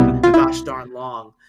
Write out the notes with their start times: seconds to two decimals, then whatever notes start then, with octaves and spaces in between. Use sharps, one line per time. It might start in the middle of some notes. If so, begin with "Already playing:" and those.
Already playing: C2 B2 G3 B3 E4
0.23 F4
0.34 E4